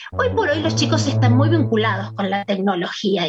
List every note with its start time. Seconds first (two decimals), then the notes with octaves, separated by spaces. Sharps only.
0.12 F#2
0.32 G2
0.50 G#2
0.63 A2
0.76 A#2
0.88 A2
0.99 G#2
1.10 A2